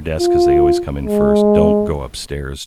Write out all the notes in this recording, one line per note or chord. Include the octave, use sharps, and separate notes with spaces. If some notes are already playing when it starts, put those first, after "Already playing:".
F4
G#3